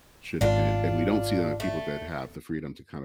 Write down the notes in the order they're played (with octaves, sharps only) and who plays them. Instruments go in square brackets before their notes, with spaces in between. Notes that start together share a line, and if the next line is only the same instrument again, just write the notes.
[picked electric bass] G#1 [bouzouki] D4 F4
[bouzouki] A3